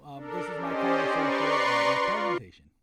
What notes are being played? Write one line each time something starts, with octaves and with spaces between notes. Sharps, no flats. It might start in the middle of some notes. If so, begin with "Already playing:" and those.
D4 A4 A#4
C#4 G4 C5 D5 D#5
B4 D5 A#5 C6 C#6
F4